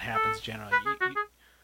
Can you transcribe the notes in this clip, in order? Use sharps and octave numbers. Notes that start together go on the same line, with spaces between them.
A4
B4
G#4
F#4
G#4